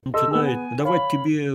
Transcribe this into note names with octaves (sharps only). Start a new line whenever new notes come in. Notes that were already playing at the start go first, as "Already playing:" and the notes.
A4 D#5 C6 E6
B3 G#4 E6
G#5
C#5 F5 B5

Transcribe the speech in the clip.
начинает давать тебе